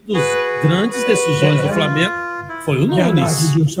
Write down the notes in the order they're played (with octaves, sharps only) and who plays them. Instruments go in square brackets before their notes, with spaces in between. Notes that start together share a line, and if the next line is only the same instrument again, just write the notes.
[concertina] F#4 G#4 [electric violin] B4
[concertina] F#4 [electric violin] B4
[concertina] F4
E4
D#4
E4
A4
F#4 G#4